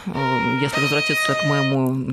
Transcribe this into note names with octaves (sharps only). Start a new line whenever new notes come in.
A#4
D#5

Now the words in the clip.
э, если возвратиться к моему